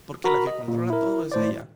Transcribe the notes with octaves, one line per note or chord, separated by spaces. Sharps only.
F#4 A#4 A#5 B5
D#5
A#2
E4 A#4
A2 C5 D5